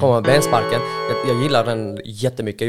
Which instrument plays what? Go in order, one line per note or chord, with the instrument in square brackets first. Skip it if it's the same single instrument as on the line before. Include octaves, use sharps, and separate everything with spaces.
[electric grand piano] E3 [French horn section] C#4 A4 [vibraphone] G4 C#5 [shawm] C#6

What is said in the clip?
kommer med bensparken, jag, jag gillar den jättemycket.